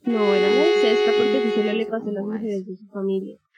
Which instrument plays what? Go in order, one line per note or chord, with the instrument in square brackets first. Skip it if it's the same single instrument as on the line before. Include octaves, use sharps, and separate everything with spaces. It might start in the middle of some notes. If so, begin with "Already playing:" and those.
[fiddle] F#4 G#4